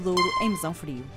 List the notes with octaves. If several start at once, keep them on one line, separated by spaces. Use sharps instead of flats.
C6